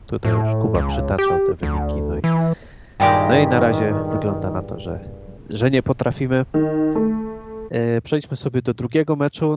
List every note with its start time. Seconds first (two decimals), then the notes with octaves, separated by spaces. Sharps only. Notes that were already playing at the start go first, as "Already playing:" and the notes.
0.25 A2
0.75 C#2
1.18 G4
1.63 D2
2.24 E3
3.00 G2 A#2 D#3 G#3 G4 G5
6.54 D#3
6.95 A3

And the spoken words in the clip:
Tutaj już Kuba przytaczał te wyniki, no i, no i na razie wygląda na to, że, że nie potrafimy. E, Przejdźmy sobie do drugiego meczu.